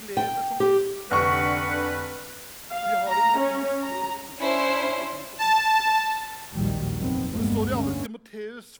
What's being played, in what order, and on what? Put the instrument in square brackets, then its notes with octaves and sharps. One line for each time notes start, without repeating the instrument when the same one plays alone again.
[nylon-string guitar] G5
G4
[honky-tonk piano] F1 C#6 [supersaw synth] D3 D4 [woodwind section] B4 [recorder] F#5
[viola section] F5
A#5
C#4
A#5
[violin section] C#4 D4 E4 C5
[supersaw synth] A5
[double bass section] A#1 D#2 D#3 F#3 G3
F1 A#2 D#3 F#3 B3 C4
G1 D2 G#3 A#3 B3
D3 A#3 C#4